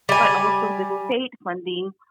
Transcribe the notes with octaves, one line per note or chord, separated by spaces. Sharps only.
G3 G#5